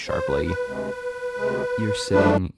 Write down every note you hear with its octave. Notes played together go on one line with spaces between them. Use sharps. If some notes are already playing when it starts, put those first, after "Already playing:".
C5
B4
B4
D2 C3 G#3
D2 C3 G#3
G#2 F3 A3 D4 B4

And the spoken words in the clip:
sharply. You're sitting